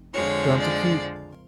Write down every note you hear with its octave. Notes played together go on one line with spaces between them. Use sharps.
F2 D3 F3 G#3 C#5
D5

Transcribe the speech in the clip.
Tanto que